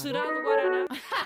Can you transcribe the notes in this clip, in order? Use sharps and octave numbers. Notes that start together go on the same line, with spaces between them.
B4
D#4
A4 C#5
F#4